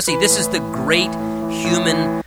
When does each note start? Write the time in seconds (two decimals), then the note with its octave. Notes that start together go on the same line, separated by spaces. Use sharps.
0.07 E3 B4
0.30 A2
0.52 E3
0.75 A2
0.98 E3
1.20 A2
1.42 E3
1.64 A2
1.87 E3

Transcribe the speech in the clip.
to see this is the great human